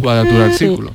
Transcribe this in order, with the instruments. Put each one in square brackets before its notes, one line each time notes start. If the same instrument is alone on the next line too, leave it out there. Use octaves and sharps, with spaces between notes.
[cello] F4